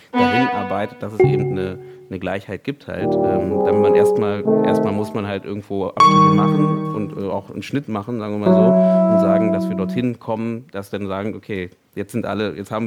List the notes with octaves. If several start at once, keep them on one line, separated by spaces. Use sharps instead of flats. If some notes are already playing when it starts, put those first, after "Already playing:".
B3
C#3 F#4
D#2 A#2 G3 E4 G4
G3 C4 G#4
C3 D#3 A3
D#3 G3 C#6
F#3 E4